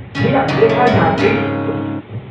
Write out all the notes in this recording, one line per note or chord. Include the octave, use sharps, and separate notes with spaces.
C#3 G3 C#4
F#2 A#2 C#3 D#4
A3
C4 E4 A#4
G#2 C#3 F3 C#4